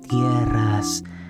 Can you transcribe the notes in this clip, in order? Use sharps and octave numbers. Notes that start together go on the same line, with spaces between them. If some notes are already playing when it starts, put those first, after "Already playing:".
D4 E4 F#5 D6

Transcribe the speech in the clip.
tierras